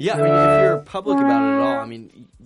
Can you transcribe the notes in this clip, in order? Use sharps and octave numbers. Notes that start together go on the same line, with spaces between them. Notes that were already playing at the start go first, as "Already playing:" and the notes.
D3 E5
C#4